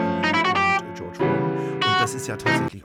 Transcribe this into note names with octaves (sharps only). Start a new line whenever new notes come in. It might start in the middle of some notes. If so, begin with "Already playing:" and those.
Already playing: F3 A3 C#4
D#4
E4
F#4
G4
C#3 E3 G3 B3
F#4
C3 E3 A3 D#4